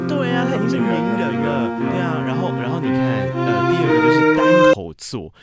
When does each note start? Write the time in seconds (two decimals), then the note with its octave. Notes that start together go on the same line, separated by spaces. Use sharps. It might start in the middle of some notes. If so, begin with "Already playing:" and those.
Already playing: C3 F3
0.26 C4
0.78 A#2 A#3
1.30 A#3
1.81 C3 A#3
2.32 A#3
2.83 C3 C4
3.36 F4
3.86 D#3 A#4
4.38 C5